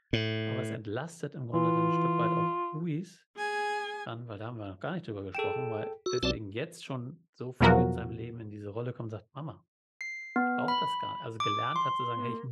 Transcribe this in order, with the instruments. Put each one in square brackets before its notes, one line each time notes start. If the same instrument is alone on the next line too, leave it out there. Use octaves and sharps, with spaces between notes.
[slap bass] A2
[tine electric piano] E3 [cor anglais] F4
[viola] G#4 G#5
[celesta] G#4 D7 E7 [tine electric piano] A4 G5
[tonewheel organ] F#4 [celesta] E6
[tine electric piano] B1 D5 [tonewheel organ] C4 F#4 A5
[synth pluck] E2 B2 F3 F#3 F#4 A#4
[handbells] C7
B3
B5
D6
C6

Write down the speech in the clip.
aber es entlastet im Grunde dann ein Stück weit auch Luis an, weil da haben wir noch gar nicht drüber gesprochen, weil deswegen jetzt schon so früh in seinem Leben in diese Rolle kommt und sagt, Mama, braucht das gar nicht. Also gelernt hat zu sagen, mhm. hey, ich mhm.